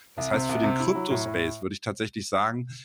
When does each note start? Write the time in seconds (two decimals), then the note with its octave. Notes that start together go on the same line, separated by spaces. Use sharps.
0.17 C2
0.33 C3
0.49 C2
0.63 C3
0.79 E4
0.95 F#3
1.10 A2
1.25 A2